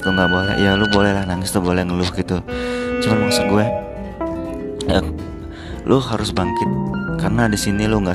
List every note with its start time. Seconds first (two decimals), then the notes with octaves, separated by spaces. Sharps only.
0.02 F#6
2.48 B3
3.28 D5 D#5 G#5
4.21 E4
4.88 D#2
6.44 A#3 A#5
6.66 C#3 G3
6.94 F6
7.08 A1 E3
7.38 G6
7.78 G1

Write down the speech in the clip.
tuh nggak boleh ya lu boleh lah nangis tuh boleh ngeluh gitu. Cuman maksud gue ya, lu harus bangkit karena di sini lo nggak